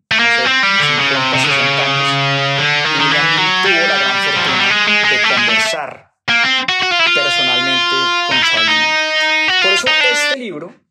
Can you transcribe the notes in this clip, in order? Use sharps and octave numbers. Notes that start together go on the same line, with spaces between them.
A3
A#3
C4
G3
D3
C#3
C3
C3
D3
C#3
D3
D#3
D#3
E3
F#3
G3
F3
F#3
G3
G#3
G#3
G#3
A3
G3
G#3
A3
A#3
C4
F#4
F#4
F4
E4
F4
D#4
E4
E4
D#4
F#4
F4
D#4
D4